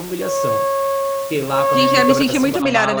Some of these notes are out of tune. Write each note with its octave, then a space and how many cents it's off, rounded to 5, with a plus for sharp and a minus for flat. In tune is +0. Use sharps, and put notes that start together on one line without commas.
C#5 -20
C#5 -20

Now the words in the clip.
humilhação. Fiquei lá com a Gente, eu me senti muito humilhada mala.